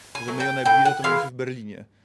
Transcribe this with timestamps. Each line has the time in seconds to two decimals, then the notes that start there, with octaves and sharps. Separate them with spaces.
0.15 G#5
0.28 F#3 A3
0.40 G5
0.65 A2 G5
0.85 F#5
1.04 E3 G#3 F5